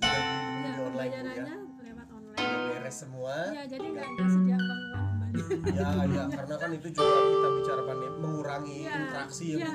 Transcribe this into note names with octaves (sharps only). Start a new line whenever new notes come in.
C4 A4 F#5
B3 D#4 F4
G4
C#6
F#3
F#6
G2
E3
F#2
F#2
C#3
G4 A4 D5